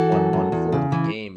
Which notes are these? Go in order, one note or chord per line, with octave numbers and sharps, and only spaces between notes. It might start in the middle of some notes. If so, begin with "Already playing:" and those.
Already playing: E3 F#4 A4
F#2
F#2
E2
C#3
E3